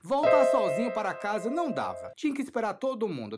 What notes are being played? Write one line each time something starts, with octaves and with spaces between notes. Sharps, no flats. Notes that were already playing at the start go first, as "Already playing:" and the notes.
C5 D#5 E5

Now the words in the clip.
Voltar sozinho para casa não dava. Tinha que esperar todo mundo.